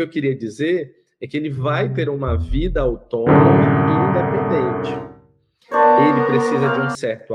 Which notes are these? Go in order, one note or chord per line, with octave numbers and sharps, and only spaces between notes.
C3
E2
E1
C2 F#2 A2 D3
B3 D4 A#4 C5 C#5
A#3 C4 F5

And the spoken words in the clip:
eu queria dizer é que ele vai ter uma vida autônoma e independente. Ele precisa de um certo